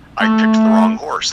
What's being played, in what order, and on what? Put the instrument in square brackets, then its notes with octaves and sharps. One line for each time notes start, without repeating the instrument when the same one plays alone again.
[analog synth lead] A3